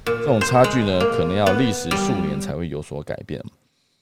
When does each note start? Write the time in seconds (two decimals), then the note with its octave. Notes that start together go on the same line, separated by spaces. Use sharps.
0.06 A#2
0.41 C5
0.64 G#3
1.00 A#3
1.46 B3
1.91 G3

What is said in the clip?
这种差距呢，可能要历时数年才会有所改变。